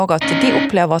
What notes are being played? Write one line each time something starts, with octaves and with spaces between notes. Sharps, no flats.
C#4 D#4